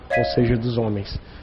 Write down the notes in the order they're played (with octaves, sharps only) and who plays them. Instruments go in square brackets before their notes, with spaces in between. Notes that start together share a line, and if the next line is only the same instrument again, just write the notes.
[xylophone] C#5 D#5 F5 G#6 B6 D#7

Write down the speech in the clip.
ou seja, dos homens.